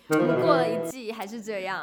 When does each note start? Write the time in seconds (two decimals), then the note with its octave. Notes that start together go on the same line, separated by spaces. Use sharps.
0.10 D#3
0.19 F3
0.27 E3
0.35 B2
0.43 E3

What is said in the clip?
我们过了一季还是这 样。